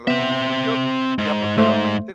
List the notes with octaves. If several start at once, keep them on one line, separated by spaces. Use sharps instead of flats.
B3 C4 E5
G#2
G#2 A3 C5